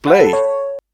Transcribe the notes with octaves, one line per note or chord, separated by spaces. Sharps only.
F#5
B5
A4
A5
C#5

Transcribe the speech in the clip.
play?